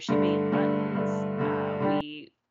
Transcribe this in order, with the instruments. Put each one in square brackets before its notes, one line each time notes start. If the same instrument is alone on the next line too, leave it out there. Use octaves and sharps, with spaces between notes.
[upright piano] G2 D3 A3
G2 D3 A3
G2 D3 A3
G2 D3 A3
D3 G3 D4 G4